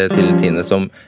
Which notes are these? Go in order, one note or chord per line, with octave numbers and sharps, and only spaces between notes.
F3 G3 C#4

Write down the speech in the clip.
til Tine, som